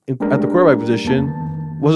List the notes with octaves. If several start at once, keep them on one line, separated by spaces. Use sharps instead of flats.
F#3 G#3 A3 D4 G4 A#4
F2 A#3 B3 A5
D#3